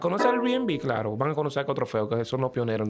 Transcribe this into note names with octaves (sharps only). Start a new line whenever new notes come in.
C#4 F4 A#4 D#5